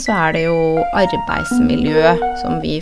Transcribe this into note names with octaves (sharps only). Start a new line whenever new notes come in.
B6
D7
F5
A#5
F6
B3
A#4
F#5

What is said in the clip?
så er det jo arbeidsmiljø som vi